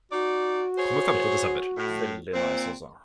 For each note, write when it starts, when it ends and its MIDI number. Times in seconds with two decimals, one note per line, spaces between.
0.12 0.63 63
0.12 2.25 66
0.12 0.63 74
0.78 1.63 68
0.78 1.63 72
0.78 1.63 73
1.77 2.15 45
2.34 2.73 46
2.34 2.73 60
2.34 2.65 72